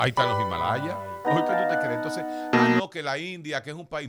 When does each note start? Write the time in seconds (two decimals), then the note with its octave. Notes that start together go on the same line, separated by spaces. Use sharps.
0.17 G3 B4 B5
1.25 B3 D#4 A#5
1.48 F5 G5 A5
1.69 F#5
2.53 B2 A#3 A4